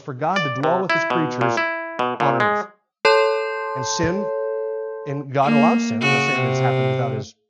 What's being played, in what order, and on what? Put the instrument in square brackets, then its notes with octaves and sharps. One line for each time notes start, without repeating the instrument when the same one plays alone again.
[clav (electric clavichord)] D5
C3
E4
B2
A#2
E4
B2
A#2
G#3
[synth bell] A4 C#5 A5 C6 G6
[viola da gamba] A#3
C#3 F#4
C3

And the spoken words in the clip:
for God to dwell with his creatures on earth. And sin, and God allowed sin. I'm not saying it's happened without his